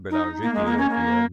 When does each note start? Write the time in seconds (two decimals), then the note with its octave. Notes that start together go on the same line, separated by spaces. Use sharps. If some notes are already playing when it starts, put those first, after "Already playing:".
0.10 D#4
0.42 A#3
0.54 G#3
0.66 A#3
0.78 C#4
0.90 A#3